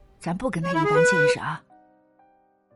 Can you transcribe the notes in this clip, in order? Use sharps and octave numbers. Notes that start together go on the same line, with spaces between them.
C#5
E4
G#4
B4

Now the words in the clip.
咱不跟她一般见识啊。”